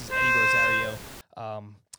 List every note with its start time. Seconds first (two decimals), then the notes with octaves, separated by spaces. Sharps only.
0.11 C5